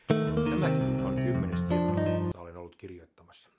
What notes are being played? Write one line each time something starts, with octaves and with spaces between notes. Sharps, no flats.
D#3 A3
D#2
A#3
D#3
C3 C4
C2
C2
C3
F2
F2
F3 D4
G2
D#4
F3